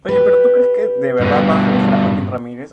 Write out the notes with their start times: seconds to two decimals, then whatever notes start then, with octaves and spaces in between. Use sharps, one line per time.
0.09 G4 B4
1.21 G2 B2